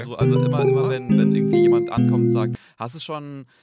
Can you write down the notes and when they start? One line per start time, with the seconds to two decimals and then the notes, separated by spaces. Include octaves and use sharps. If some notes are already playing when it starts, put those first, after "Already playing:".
0.21 C3 D#3 B3 G4
0.36 B4
0.59 G#4
0.65 G4
1.09 D#3 G#3 C4
1.53 F4
1.97 B2 G#3 B3